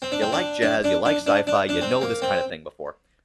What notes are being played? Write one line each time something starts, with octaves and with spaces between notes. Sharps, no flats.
C4
D4
C4
D4
D4
D4
D4
D4
D4
D4
C4
A#3
C4